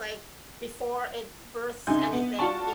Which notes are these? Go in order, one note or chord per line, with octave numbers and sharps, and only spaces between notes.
C2 C#3 D#4 G#5 C6 G6
B3
F4 F#4 D5 A5 C#6